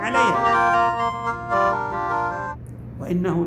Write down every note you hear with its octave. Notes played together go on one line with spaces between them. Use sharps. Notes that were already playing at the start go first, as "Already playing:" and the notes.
Already playing: F4
A#3 A#4
A#3 G4
A#5
F4 G5
A#3 A#5
A#3
C6
A#3
F5
F4
G3 D5
D4 A#4
F4 G4
D4 A#4
G3 C5